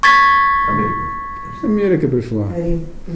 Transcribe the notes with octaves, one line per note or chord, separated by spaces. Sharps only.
C#6 G#6 A6 B6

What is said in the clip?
Америка. Америка пришла. Рим.